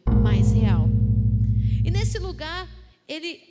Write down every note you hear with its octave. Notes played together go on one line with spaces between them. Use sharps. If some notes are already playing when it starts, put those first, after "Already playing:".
A#1 G#2